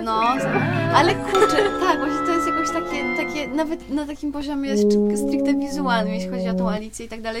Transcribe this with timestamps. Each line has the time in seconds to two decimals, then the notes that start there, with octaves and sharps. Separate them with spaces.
0.21 A3 C4 C#4 E5 A5 A#6
0.36 D#3 E3 G#3
0.52 A2 D3 B3 D#5
0.73 C#4 G4
0.90 B4 E5 B5 E6 G6
1.02 G#5
1.35 D2 A4 C5 F#5 G#5 E6
2.07 E5
2.68 F3 C#4
2.91 B3 C6
4.68 G#3
5.19 C#4
5.71 F#3
6.30 F#3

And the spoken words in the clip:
No, Ale kurczę, tak, właśnie to jest jakoś takie, takie nawet na takim poziomie stri- stricte wizualnym, jeśli chodzi o tą Alicję i tak dalej.